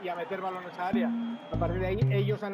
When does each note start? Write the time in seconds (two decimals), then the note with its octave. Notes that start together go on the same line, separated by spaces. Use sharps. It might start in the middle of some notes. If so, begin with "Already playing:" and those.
0.93 A#3
1.54 A1
2.01 C3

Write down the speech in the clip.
y a meter balones a área. A partir de ahí, ellos han